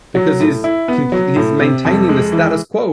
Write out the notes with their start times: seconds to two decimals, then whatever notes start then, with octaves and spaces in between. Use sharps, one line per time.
0.15 F#3
0.40 A2
0.64 E4
0.88 B3
1.12 F#3
1.36 A2
1.60 C3
1.85 F2
2.09 G#3
2.32 E3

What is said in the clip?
because he's he's maintaining the status quo